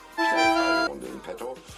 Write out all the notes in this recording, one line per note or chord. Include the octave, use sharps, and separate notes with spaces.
E4 A5
G5
E4 F5
E4